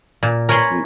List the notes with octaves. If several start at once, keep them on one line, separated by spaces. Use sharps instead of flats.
A#2
A#4 C#5 G#5 B5 C6